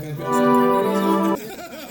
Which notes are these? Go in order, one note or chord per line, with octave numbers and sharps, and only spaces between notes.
B3 G4 B4 D5
G3 E4 A4 D5